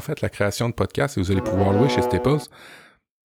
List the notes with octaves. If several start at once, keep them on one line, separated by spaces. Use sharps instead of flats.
B2
A2
G#2
B2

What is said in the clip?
fait la création de podcasts et vous allez pouvoir louer chez Staples